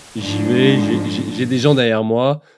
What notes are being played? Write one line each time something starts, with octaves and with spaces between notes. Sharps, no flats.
G#2 D3 F3 G#3